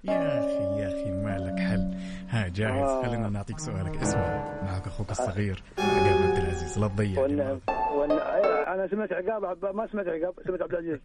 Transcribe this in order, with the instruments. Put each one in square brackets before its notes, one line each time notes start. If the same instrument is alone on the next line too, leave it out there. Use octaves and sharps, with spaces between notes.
[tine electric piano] C#4 D5 [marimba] D#5
[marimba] F#3
[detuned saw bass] D#3
[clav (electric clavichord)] C#2 G#2 E3 [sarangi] D3
[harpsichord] G#2 F#3 G3 [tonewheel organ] F#4 G4 [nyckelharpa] G#5
[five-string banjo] A5
D#5
A4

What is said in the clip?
يا أخي يا أخي مالك حل. ها جاهز. آه. خلينا نعطيك سؤالك. اسمع. معك أخوك الصغير عقاب عبد العزيز. لا تضيع والنعم أنا سمعت عقاب ما سمعت عقاب سمعت عبد العزيز.